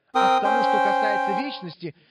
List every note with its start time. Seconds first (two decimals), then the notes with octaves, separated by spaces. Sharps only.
0.15 C4 A#4 G5 D#6
0.44 C#4 C5 G5